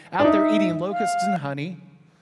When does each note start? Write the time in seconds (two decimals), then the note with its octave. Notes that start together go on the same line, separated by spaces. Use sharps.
0.19 D4
0.24 D#4 E5
0.91 F5